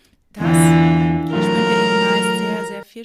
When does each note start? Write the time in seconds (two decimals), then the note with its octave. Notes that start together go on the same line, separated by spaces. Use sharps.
0.40 E2 D3 E3 F4
1.33 F#3 A3 F4 A#4